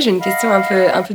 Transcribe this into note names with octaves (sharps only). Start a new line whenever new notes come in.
D#5 F5 F#5 B5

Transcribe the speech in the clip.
j'ai une question un peu, un peu